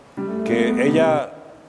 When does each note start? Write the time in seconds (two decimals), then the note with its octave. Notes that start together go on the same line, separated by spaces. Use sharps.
0.17 G3
0.27 A3
0.37 A3
0.47 B3
0.57 A3
0.67 B3
0.78 A3
0.87 C3
0.98 C3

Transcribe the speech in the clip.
que ella